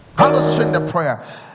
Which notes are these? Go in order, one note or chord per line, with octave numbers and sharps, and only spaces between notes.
F#2 D#3 D5